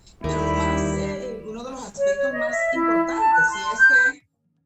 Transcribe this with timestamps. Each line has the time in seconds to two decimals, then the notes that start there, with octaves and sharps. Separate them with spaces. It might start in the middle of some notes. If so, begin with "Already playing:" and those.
0.24 D#2 G3 D#4 E4 A#4 D5
1.97 C#5
2.17 C#5
2.33 D#5
2.50 E5
2.75 E4
3.17 A5
3.34 F#6
3.50 C6
3.77 G6
3.93 B4